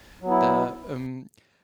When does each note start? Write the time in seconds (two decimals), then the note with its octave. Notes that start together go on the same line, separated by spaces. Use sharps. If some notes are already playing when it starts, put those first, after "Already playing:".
0.22 F#3
0.26 B3
0.31 E4